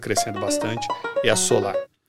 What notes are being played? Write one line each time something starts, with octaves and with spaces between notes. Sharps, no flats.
F5
F#4
D4
D#4
G#5
B5
A#4
C#5
F#3
F#4
B3
C#5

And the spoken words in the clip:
crescendo bastante e a solar.